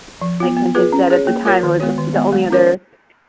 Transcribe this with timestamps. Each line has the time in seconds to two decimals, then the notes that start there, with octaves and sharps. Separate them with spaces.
0.22 F3
0.40 B3 F4
0.57 B3
0.75 F4 G#4 B4
0.92 C#4
1.10 G#4 C#5
1.27 A#3
1.45 F4 A#4 C#5
1.63 D#3
1.80 G#3 B3 F#4 C#5
1.98 D#3
2.15 G#3 B3
2.33 G#3
2.50 C#4 F4 A#4 C#5